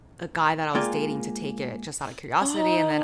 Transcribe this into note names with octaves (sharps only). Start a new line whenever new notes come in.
G#3 A#3 F4 D5 G5 G#5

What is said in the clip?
a guy that I was dating to take it just out of curiosity, and then